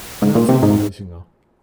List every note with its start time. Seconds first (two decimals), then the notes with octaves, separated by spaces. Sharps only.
0.22 G#2
0.35 A#2
0.49 C3
0.62 G#2